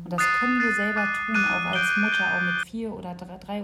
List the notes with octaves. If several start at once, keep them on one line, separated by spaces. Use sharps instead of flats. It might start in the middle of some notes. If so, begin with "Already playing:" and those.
D#6 F#6 A6 C7 D#7
D#6 F#6 A6 C7 D#7
D6 F#6 A6 D#7
D6 F#6 A6 D#7
G6 D7 G7
G6 D7 G7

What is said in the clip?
Und das können wir selber tun, auch als Mutter, auch mit vier oder drei, drei